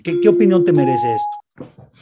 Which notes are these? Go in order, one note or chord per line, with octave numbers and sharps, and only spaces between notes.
F4
G#5